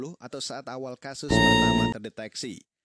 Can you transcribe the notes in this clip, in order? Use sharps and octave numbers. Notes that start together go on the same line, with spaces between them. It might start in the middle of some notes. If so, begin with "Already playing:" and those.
A#1 A2 A#5